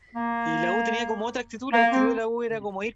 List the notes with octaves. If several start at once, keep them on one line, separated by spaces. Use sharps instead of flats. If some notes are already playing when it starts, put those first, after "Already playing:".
A#3
A#3
C4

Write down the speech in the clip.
y la U tenía como otra actitud la actitud de la U era como ir